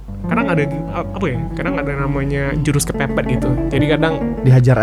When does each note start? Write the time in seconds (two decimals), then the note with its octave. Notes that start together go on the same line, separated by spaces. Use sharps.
0.08 G2
0.24 F3
0.32 A#3
0.40 G2 C#4
0.56 E3
0.71 E3
0.87 G2
1.04 G2
1.19 G2
1.35 E3
1.51 E3
1.67 D3 C#4
1.82 E2
1.99 D3
2.15 E2
2.31 E2
2.46 D3
2.63 E2
2.79 E2
2.94 C#2 A3
3.09 C#3 A3
3.25 C#3 A3
3.36 C#4
3.42 E3 D4
3.57 C#3 E4
3.72 E3 C#4
3.79 D4
3.89 E3
4.00 C#2 D4
4.10 C#4
4.20 D2 A#3
4.37 A3